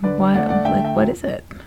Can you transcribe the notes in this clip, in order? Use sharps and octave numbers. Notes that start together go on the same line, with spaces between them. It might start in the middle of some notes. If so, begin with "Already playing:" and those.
D3 B4 D5
A3 D5 F#5
D5 F#5
D3 E5 G5
E5 G5
F#3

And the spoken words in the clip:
What? Like, what is it?"